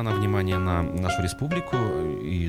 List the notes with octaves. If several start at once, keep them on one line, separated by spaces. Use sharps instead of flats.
F#4
C#4
F5
C#5
F#4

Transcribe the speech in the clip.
она внимание на нашу республику и